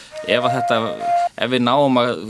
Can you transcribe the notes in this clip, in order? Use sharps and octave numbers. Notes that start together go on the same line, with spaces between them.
D#5
F5
D#5
F5